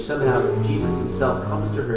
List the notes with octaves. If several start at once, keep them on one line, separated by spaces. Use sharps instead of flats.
A#2 G4
G#4
A2
F2 F#4
F#2
G#2